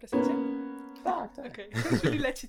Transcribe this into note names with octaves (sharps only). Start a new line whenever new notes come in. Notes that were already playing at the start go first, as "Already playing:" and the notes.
A#3 B3 C#4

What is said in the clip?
resecie? Tak, tak. Okej, okay. czyli leci